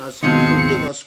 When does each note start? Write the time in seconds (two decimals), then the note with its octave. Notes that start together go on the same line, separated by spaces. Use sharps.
0.23 D#2 G#2 B2 F3 G#3 C4 D#4 C#7